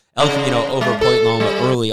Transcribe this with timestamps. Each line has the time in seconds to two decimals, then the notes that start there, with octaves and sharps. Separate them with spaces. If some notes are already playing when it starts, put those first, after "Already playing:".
0.20 C#3
0.81 G#3
1.01 A4
1.40 G3